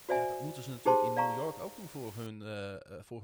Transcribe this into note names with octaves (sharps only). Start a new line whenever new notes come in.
F#4 C5 D5 E5 G#5
D#4 G4 G#4 C5 A5 C6
D5 F5 A#5 C#6